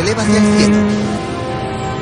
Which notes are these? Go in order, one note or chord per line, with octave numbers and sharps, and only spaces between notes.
G#3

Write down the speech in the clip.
eleva hacia el cielo.